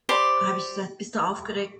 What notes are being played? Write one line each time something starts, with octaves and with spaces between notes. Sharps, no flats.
G4 C5 D5 B5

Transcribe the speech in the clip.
habe ich gesagt, bist du aufgeregt?